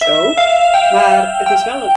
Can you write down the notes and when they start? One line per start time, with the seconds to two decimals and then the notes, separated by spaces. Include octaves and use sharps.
0.01 E5
0.37 F5
0.74 G5
1.46 G5